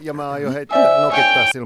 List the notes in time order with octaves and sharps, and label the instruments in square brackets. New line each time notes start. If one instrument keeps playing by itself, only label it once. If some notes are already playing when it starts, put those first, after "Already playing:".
[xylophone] C5 D5 G#5 [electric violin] E5
[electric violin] C#5 G5 [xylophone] G#5